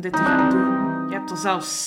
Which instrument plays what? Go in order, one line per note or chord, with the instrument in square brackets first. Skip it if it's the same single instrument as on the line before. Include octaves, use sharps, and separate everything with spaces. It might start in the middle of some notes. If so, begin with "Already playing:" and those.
[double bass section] E3 G3 C4 [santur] D#4
[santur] D4
D#4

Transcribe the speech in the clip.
dit te gaan doen. Je hebt er zelfs